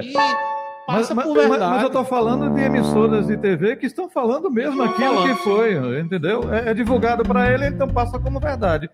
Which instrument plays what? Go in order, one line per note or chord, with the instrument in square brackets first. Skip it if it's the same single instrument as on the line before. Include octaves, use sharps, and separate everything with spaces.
[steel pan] C#5 A5
[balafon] A4
[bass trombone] D2
[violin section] F4 C#6 [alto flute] F#4
[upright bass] D#2
F#2
F#2
D2
G3
A#2
F3
F#1
B1
D#2
F2
G1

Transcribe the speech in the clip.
que passa mas, por verdade. Mas, mas eu estou falando de emissoras de TV que estão falando mesmo estão aquilo falando, que foi, sim. entendeu? É, é divulgado para ele, então passa como verdade.